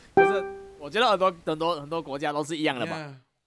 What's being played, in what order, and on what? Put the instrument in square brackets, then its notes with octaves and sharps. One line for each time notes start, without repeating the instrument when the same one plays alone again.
[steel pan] G4 G5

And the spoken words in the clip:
可是我觉得很多很多很多国家都是一样的吧？